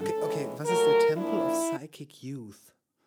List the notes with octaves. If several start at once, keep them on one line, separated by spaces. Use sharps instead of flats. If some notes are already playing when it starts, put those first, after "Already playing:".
Already playing: A4
A2 E3 G#3 C#4
A#2 F#3 A3 A#4
A#2 F3 A#3 D4 E4